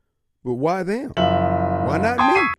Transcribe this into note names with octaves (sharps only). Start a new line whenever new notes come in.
F#1 F3 E5 F#7
G5 A5 C6 D#6 G#6
C#6 E6 G#6 B6 C7 D#7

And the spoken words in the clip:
but why them? Why not me?